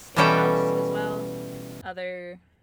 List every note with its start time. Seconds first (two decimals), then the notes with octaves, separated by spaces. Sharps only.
0.16 B2 E3 G3 C#4 A4 G5